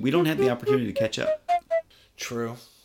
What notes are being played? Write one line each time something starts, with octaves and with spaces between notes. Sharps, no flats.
F4
G4
G#4
C#5
D#5
F5
E5